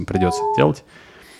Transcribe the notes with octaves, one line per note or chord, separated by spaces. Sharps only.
F#5
B5
G#4
A5